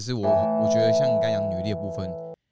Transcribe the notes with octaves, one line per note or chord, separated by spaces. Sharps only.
A2 E3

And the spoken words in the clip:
是我我觉得像你刚才讲女力的部分，